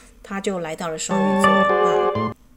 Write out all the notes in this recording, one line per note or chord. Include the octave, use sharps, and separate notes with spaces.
G3 C#5 A5
D5
F#4 G#4 C5
A2 C6